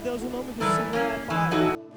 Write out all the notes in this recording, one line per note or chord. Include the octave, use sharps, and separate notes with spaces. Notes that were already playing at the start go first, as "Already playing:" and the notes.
E3 G3 A3 A4 A#4
A#3 C#4
E3
E3 F#3 D#4 E4 F#4 A4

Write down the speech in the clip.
Deus, o nome do Senhor, ó Pai.